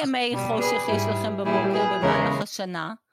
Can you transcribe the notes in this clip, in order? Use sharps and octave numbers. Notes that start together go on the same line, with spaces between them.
B2 G3
G#4 B4
G#2 G3 E4 G#4
A#2 G3 E4 G#4
G#4 B4
E2 C#3 E3 G#3 A#4 C#5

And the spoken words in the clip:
כך. ימי חושך יש לכם בבוקר במהלך השנה?